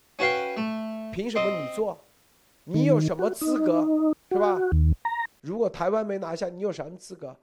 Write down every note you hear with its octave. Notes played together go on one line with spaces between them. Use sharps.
C#4 F#4 B4 F5 G5
A3
C4 D#5
D#3
F#4
D#4
F#4
D#2
A#5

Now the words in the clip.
凭什么你做，你有什么资格，是吧？如果台湾没拿下，你有什么资格